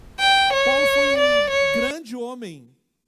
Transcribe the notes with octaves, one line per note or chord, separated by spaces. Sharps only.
G5
C#5
D5
C#5